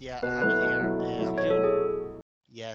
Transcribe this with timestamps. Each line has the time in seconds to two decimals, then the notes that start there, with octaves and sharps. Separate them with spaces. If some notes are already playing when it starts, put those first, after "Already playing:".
0.22 B2 B4
0.42 F#3 A3 E4 B4
0.61 B2
0.81 F#3 A3 E4
0.99 B2
1.19 F#3 A3 E4
1.38 B2 C#5
1.50 A4
1.57 F#3 A3 E4
1.64 G#4